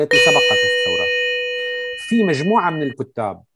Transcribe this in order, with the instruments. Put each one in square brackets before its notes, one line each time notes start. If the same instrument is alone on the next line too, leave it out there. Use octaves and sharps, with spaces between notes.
[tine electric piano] B4 [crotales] A#6 D#7 F#7